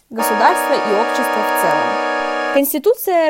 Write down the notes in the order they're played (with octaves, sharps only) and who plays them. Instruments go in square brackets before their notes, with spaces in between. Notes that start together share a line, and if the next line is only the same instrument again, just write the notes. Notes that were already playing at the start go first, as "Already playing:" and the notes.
[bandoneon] B3 D#4 A#4 C#5 D5 G#5